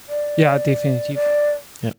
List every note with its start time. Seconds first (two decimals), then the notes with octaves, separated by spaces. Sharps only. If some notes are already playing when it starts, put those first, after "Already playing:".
0.09 D5
1.14 D5